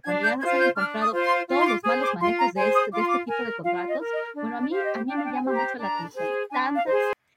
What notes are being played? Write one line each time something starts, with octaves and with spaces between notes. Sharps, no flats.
D4 G#6
G6
F4 C5 G#6
G6
D4 F6
D#6
F4 C5
C6
F4
C6
D6
G#4 C5 D#6
D6
F4 C6
A#5
G#4 C5 G#5
D#6
F4 D6
C6
D6
A#4 G#5
F4 F5
D#5
A#4
D#5
D4 D5
D5
G4 C5 F5
D#5
D4 G5
F5
G5
G#5
G4 C5
A#5
D4 A#5
G#4 C5
D4 G#5
F5
C5
G#4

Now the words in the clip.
cuando ya se han encontrado todos los malos manejos de este, de este tipo de contratos, bueno, a mí, a mí me llama mucho la atención. Tantas